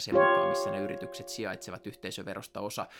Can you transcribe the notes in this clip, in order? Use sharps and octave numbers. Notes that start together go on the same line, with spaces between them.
F4 G4 C#5